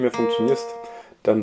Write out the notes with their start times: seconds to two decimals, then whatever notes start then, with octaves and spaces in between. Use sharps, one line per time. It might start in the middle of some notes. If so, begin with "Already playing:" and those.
0.14 A#3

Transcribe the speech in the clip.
mehr funktionierst, dann